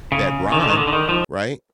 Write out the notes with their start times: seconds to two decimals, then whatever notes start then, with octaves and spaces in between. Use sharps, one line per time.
0.12 C#3
0.52 D#3
0.61 D3
0.70 D#3
0.77 D3
0.87 D3
0.93 D#3
1.09 F3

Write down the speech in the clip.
that rhymed, right?